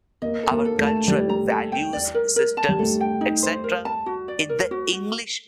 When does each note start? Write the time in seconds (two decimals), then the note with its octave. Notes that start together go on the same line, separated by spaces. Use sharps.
0.22 A#3 D#5
0.43 A4
0.51 A#3
0.65 A4
0.79 A3
0.86 A5
1.08 G3 D5
1.29 A#5
1.51 A4
1.72 G5
1.93 D5
2.14 A#4
2.36 A#4
2.57 A5
2.69 G3
2.79 A3 A4
3.01 G5
3.21 D#4
3.43 C5
3.64 A#4
3.85 A5
4.06 F#4
4.28 D5
4.49 A#4
4.71 F#4
4.93 F#4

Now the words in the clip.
our cultural values, systems, etc. in the English